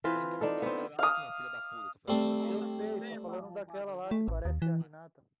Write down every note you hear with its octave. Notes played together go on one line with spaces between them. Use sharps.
E3 C4 F4 B4
D4 D#4 A4
B3 C4
F5 D#6
G3 A3 C4
A3
A1
D#2
E3